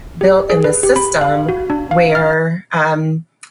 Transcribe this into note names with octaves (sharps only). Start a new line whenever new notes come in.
G4
G#4
B4
G4
B5
F5
F#4
D4
F5
F6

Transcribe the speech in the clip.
built in this system where um,